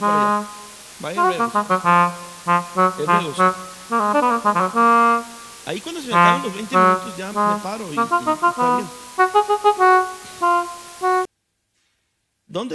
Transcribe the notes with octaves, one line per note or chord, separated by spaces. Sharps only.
G#3
F4
F#4
A#3
G#3
F#3
F3
F3
F#3
F3
F#3
A#3
G#3
D4
B3
A#3
G#3
F3
F#3
A#3
F3
F#3
G#3
A#3
F4
D#4
F4
B3
F#4
G#4
G#4
G#4
F#4
F4
F#4